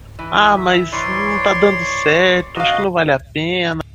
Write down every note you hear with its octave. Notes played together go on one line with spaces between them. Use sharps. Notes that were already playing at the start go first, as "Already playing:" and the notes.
E3
E5
G#2 E3 C#5 D5 C6
C3 F#4 D#5 F5